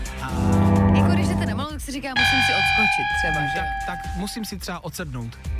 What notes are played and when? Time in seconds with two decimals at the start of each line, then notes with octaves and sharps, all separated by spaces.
0.31 E2 G2
2.17 G5 G#5